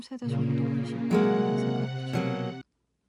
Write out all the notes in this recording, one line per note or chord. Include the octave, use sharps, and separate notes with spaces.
A#2 C#3 A#3
C3 F#3 G#3 A#3 F#5
B2 F#3 A#3